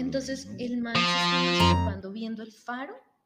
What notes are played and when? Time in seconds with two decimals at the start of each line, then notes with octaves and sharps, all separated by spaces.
0.95 F3
1.59 F2 A#5